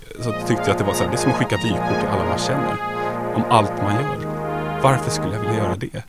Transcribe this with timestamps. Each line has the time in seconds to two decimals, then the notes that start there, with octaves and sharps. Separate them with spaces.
0.18 A#2 F3 G#3 D#5
0.50 F5
0.82 A#5
1.14 G#5
1.46 A#2 F3 G#3 A#5
1.78 G#5
2.09 A#4
2.41 G#4
2.74 A#2 F3 G#3
3.38 A#4
3.69 G#4
4.01 D#2 D#3 G#3
4.32 F4
5.28 A#2 F3 G#3 G#4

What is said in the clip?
så tyckte jag att det var så här, det är som att skicka vykort till alla man känner. Om allt man gör. Varför skulle jag vilja göra det?